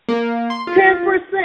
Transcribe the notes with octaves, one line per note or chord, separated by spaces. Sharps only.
A#3
C6
F4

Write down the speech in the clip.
10%